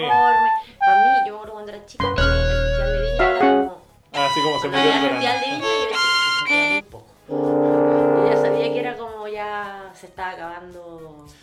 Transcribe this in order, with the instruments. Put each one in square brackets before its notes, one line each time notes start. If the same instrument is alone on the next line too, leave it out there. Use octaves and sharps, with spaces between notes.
[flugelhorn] A5
G5
[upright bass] F#2 [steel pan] B4 C6
[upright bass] D#1 C#4 [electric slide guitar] C#5 [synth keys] F6 F#6
[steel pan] F#4 E5 F5
[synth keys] C#4 F#4 G#4 [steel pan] F#5
[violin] B5
C#4 F#5
G#5
A4 C#5
C6 F6
D4 D7
[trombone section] D3 C4 D4 G#4 A#4